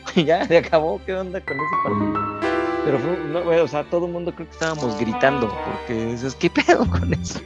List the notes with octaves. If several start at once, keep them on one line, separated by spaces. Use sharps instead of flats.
B6
C6
C#6
G#2
D#4
E6
E4 F4 G4 B4
D3
B3
D#3
F2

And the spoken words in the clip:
ya se acabó. ¿Qué onda con ese partido? Pero fue, no, o sea, todo el mundo creo que estábamos gritando, porque dices, ¿qué pedo con eso?